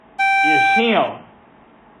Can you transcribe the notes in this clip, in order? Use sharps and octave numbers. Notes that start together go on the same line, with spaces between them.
G5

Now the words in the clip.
is him,